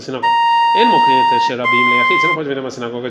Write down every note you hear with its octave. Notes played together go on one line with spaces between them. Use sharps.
A#5
C6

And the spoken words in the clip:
sinagoga. Você não pode vender uma sinagoga